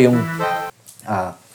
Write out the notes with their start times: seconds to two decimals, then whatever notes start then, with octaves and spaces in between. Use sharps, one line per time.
0.13 E3 E4
0.39 A4 C5 D#5 G5